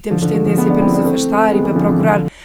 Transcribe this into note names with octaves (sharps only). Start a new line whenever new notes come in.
D3 F3
D3 F3
F3 A3
D3 F3
G#3 B3
B3 D4
C4 E4
B3 D4
A3 C4
G#3 B3
E3 G#3
D3 F3
C3 E3
D3 F3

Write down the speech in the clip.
temos tendência para nos afastar e para procurar